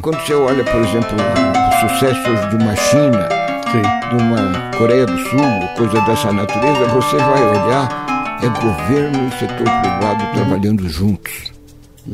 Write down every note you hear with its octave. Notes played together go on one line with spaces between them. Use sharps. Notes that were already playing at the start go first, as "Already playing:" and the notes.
E3 E5
E3
C4
E3 D#5
C4
A3
A#2 D5
C4 E5
C4 F#5
A#2 F5
C4
C4
G#3 D#5
E3
B3
G#3 D5
E3
E3
G3 F5
C#4
A#3
A#3 F#5
A#2
A#3
C4
B2
G3
C4
C4
G3
A5
B3 G#5
B3
D3
D3 A5
D3
G3
G3 G#5
G3 A5
A#5
D3 A5
G3
D3 A5
G3 G#5
D3 A5
F#3
D3
C4 G#5
A3
D3
G5
B3 G#5
G#3
B3
B2 G5
B3
B2
A#3 F#5
A#2 G5
A#3 A5
A#3
C#4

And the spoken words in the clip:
quando você olha, por exemplo, o sucesso hoje de uma China, Sim. de uma Coreia do Sul, coisa dessa natureza, você vai olhar, é governo e setor privado trabalhando juntos.